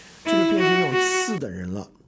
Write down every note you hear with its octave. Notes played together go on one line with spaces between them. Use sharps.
E4
F#4
F#4